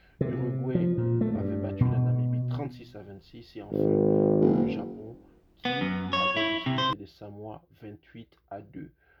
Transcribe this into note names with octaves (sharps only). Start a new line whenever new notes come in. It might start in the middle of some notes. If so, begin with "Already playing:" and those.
C3
F3
A#2
A3
G2
B2
G#1
F#1
B3
F#2
C#5
E4
C3
C5